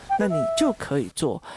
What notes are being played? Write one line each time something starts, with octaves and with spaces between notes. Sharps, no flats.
G5
B4
E5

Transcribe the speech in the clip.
那你就可以做。